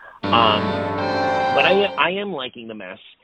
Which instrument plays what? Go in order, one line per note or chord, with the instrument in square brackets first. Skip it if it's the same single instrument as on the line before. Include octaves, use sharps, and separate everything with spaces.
[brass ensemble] A1 D4 A4 [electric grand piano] G2 [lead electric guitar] F#3 B3 [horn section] G#3 A3
[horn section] F#2 G3 G5 [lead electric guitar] C5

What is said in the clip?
Um, but I I am liking the mess.